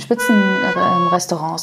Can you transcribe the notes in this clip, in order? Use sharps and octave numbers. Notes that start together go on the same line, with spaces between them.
B4
C#5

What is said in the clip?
Spitzenrestaurants,